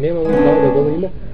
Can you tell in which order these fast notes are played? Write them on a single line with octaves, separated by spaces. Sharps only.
G#3 B3 C#4 D4